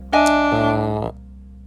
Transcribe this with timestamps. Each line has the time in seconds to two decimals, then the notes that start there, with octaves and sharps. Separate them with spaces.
0.13 D4 D#5 E5 G#5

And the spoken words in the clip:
А,